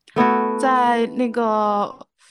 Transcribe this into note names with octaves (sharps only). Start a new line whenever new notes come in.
A3 B3 E4 F#4